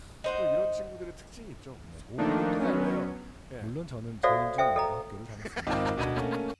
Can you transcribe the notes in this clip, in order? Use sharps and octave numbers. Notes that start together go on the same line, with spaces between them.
D#4 C5 F#5
D#3 F3 A3 A#3 D4 D#4
F#3 B3 C#4
F#4 A4 C5 D5 E5 F5
A4 C5 E5 G5
A4 D#5 A#5
G#1 C4 D#4 F4 D6
D1 B2 D4 D#5 G#6 D#7
A3 A#3 C#4